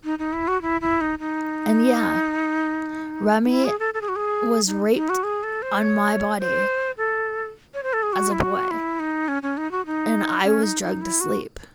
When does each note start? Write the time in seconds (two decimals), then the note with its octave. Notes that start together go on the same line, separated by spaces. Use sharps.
0.04 D#4
0.19 D#4
0.33 E4
0.48 F#4
0.62 E4
0.81 E4
1.01 D#4
1.19 D#4
3.44 D#4
3.51 E4
3.65 G#4
3.79 A4
3.94 A4
4.01 G#4
4.09 F#4
4.16 G#4
4.67 D#4
4.95 D#4
5.09 F#4
5.23 G#4
5.43 A4
5.62 C5
5.82 C#5
6.39 C5
6.98 A4
7.74 C#5
7.83 C5
7.93 A4
8.03 G#4
8.13 F#4
8.32 E4
8.42 F#4
8.71 E4
9.00 D#4
9.28 C#4
9.43 C#4
9.57 D#4
9.71 F#4
9.86 D#4
10.44 C#4
10.63 D#4
10.82 D#4
11.01 E4
11.21 F#4